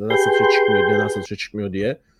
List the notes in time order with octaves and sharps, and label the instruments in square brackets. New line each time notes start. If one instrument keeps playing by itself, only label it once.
[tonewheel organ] G4 G#4 B4 C6 G6